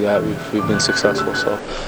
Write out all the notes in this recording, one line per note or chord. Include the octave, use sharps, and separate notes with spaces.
F#6
E1 E2 C#3 E3 E6
E1 E2 C#3 E3 D6
F#6
F#6
D2 C#3 G3 F#6
E6
F#6